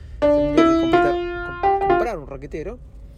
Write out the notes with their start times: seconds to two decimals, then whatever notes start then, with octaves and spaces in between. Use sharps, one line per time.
0.22 D4
0.57 E4
0.93 F4
1.63 G4
1.81 G4
1.90 F4